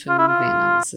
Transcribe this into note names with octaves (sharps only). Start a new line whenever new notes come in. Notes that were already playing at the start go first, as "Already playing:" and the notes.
F4
E4
F4